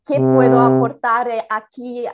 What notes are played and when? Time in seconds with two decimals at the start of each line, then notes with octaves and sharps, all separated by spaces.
0.17 C3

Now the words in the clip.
¿Qué puedo aportar eh, aquí,